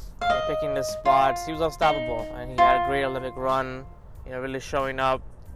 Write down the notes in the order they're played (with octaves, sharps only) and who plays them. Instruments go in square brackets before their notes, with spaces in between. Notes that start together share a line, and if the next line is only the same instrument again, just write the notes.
[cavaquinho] F5
D#5
F4
D#4
F4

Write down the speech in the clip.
you know, picking the spots. He was unstoppable, and he had a great Olympic run. You know, really showing up,